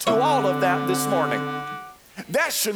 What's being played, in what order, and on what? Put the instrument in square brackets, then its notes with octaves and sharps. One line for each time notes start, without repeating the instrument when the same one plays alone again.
[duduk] D3 [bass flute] C4 [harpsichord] E4 C#5 [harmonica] F#5 D6